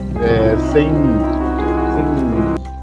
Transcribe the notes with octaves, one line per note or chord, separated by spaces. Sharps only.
G#4
F#4
E4
C3 D#4
C#4
E3 G#3 D#4
D#4
C3 E4
F#4
E3 G#3 G#4
F#4
C3
E3 G#3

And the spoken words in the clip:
é, sem, sem.